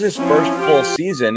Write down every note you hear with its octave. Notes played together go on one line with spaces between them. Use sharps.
F3 C4 C#4 E4
F4 G4 G5